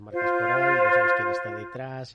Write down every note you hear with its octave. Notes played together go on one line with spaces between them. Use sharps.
F4 C5